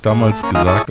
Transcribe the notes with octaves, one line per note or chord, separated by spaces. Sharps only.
G#2
A3
A#3 C#4
D#3 F3 G#3 D#4 F4 D#5
E4 G#4 C#5 A5 D#6